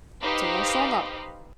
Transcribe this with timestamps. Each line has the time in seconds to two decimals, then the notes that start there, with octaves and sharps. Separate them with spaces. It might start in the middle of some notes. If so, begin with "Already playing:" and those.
0.22 D#4 G4 B4 C5 D#5 F5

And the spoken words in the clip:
怎么说呢，